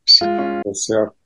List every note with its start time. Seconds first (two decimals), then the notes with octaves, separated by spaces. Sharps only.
0.21 G#3 F4
0.38 C#4 F4